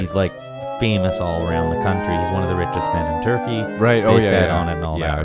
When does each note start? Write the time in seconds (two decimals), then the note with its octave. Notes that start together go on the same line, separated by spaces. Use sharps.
0.03 D#3 D5
0.19 C3 D#5
0.37 C3 E5
0.54 C#4
0.71 A2
0.87 F#3
1.04 A2 E5
1.22 A2 D#5
1.38 B2 E5
1.50 A5
1.56 G#3
1.62 A5
1.72 G#3 A5
1.81 F#5
1.89 D#4 G5
2.07 C3 G#5
2.23 C3
2.41 C4
2.58 D#3
2.74 D4 A#5
2.91 B3 A5
3.08 B3 A5
3.25 D4 G5
3.42 D#3 F5
3.54 F#5
3.59 G#3
3.65 C5
3.76 D#3 G#4
3.93 D#4 G4
4.10 D3
4.27 B3
4.44 B3
4.60 D3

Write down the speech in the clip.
He's like famous all around the country. He's one of the richest men in Turkey. right? They oh yeah, said yeah. on it and all yeah, that.